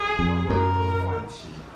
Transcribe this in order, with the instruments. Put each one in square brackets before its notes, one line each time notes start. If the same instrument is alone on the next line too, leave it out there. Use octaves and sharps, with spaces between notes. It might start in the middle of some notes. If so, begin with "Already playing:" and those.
Already playing: [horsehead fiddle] G#4
[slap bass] F2
[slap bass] F#2 [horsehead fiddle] A#4